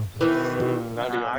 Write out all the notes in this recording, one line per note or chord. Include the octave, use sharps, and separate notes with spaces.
D#3 E3